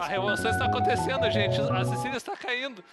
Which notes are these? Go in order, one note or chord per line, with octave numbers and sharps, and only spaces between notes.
F#5
B2
A2 F#6
F#2
F#5
F#2
G#2 F#5
F#5
F#2
E2 A5
E5
F#2
A2 C#5
B2
C#5
C#3
B2 D6
G#5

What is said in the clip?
A revolução está acontecendo, gente. A Cecília está caindo.